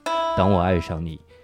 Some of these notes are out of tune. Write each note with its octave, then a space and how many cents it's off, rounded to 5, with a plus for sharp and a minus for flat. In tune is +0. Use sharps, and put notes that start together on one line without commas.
E4 +0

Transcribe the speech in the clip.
当我爱上你。